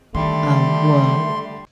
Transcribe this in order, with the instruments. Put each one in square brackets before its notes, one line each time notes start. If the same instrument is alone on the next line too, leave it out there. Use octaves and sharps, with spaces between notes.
[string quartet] D3 G3 [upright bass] D#3 [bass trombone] A3 [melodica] C6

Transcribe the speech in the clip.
呃，我